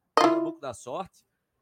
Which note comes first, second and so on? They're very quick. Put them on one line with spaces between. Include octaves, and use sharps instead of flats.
D#5 F4 E4